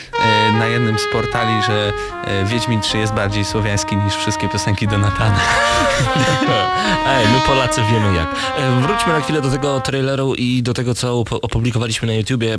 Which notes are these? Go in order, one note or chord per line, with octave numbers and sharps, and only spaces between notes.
A#4
G#4
G#4
F#4
G#4
F4
D#4
C4
D#4
D#4
C#4
A#3
C4
F#4
D#4
D#4
D#4
C#4
C4
A#3
C4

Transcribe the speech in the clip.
e, na jednym z portali, że e, Wiedźmin 3 jest bardziej słowiański niż wszystkie piosenki Donatana. Ej, my Polacy wiemy jak. E, Wróćmy na chwilę do tego traileru i do tego, co op- opublikowaliśmy na YouTubie.